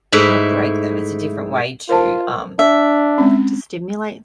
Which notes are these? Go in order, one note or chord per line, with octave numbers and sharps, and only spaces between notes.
G#2 A3 E4 B4
F4 A#4 C5 A5
D4 E5
G#3 C4 C#4